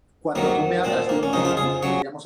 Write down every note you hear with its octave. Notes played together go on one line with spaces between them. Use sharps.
F2 D#3 F#3 A#3
A#2 F3 C4
A#3
C#4
F2 C#3 F3 D#4
F4
G#4
C#3 F#3 C#5